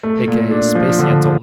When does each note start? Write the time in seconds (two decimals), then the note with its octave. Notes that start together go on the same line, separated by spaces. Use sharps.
0.03 A3
0.28 A#2
0.51 D4
0.75 F3
0.99 D3